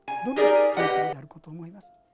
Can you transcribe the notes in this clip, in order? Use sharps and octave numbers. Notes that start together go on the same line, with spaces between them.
G#5
D#4 G4 G#4 A#4 D5
G4 B4 D#5 F#5